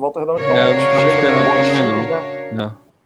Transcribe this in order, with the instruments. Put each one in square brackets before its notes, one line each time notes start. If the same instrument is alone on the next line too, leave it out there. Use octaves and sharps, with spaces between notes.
[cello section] C#3 D4 F#4 A#4 C#5 F5